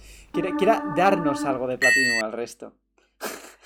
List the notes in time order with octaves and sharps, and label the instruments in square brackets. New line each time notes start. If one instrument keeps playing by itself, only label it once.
[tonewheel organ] D4
[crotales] A#6 B6 E7